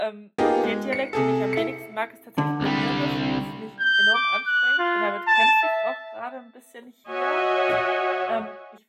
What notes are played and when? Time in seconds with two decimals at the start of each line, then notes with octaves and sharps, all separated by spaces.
0.38 A#3 B3 D#4 F4 G4 G#4
0.63 G#3
0.93 C#7
1.13 C3 G#4 A4
1.53 E4 C#7
2.38 D3
2.61 C2 G3
3.80 G6
4.15 D6
4.47 F#6
4.79 F4
5.28 A5
5.63 E5
7.08 F#4 C#5 D#5 E5 F#5 G#5